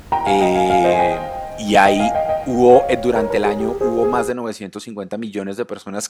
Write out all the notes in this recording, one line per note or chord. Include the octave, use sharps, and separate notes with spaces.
G5 A#5
F5 G#5
D#5 G5
F5 G#5
F5 G#5
C5 D#5
G#5
D#5 G5
D#5 G5
F5 G#5
D#5 G5
D#5 G5
C#5 F5
A#4 C#5
A#4 C#5
G#4
G4
G#4 C5
G#4